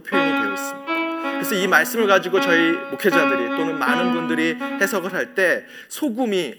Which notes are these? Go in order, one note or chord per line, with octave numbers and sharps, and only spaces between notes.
C#4
E4
C#4
B3
B3
C#4
C#4
C#4
B3
C#4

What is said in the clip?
표현이 되어 있습니다. 그래서 이 말씀을 가지고 저희 목회자들이 또는 많은 분들이 해석을 할때 소금이